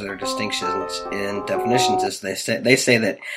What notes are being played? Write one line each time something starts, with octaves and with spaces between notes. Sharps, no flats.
C#6
C4
A4
D#5
G4
G#3
F#4
D#4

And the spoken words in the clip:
of their distinctions in definitions is they say they say that